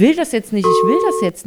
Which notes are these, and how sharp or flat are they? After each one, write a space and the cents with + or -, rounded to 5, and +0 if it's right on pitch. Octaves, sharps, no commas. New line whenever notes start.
F#4 +5 A4 +25 C#6 -40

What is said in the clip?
will das jetzt nicht, ich will das jetzt